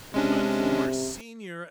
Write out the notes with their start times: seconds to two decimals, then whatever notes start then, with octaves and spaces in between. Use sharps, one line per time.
0.14 C3 G#3 C#4 D4